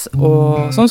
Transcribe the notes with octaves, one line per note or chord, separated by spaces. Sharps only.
C#3
C3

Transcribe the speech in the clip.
og sånn.